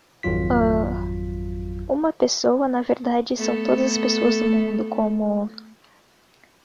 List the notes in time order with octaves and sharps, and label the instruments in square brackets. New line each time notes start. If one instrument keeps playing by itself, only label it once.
[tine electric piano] G#1 F2 F#3 F4 B6
[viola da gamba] A3 B3 A4